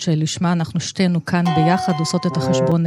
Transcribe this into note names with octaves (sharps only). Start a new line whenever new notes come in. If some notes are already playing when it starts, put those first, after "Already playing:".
F#4 C6
C6
C3